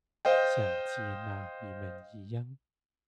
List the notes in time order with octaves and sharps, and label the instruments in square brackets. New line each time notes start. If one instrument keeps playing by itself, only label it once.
[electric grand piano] C5 D#5 F5 G5